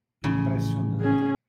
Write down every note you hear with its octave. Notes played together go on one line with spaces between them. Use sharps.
A2 C#3 E3 F3
C#4 G#4